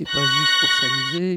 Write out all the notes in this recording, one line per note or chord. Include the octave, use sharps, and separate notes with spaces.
C#6 F#6 A#6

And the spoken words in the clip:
n'est pas juste pour s'amuser,